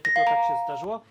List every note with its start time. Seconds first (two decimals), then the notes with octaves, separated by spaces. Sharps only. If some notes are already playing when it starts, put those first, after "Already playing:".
0.05 A#6
0.16 F5
0.27 A#5